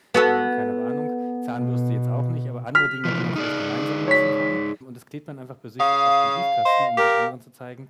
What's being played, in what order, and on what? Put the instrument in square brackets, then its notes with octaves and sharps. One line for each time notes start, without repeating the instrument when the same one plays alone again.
[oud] B3 F#4 A4
[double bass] B2
[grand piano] F6 B6
[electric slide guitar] C3 E3 F3
D#4 G#4 D5
[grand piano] C#5 B6
[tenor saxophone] C#3 [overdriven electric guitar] F5 [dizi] D#6
[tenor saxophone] C5 [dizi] D#5
[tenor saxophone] G4 [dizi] A#4